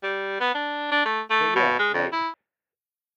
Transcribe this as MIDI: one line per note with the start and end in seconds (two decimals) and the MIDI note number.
0.03 0.39 55
0.40 0.54 59
0.55 0.87 62
0.91 1.04 62
1.05 1.21 57
1.30 1.53 57
1.56 1.77 47
1.79 1.91 56
1.94 2.06 41
2.13 2.29 64